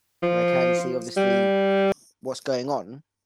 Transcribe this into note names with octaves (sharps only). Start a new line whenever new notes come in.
F3
G3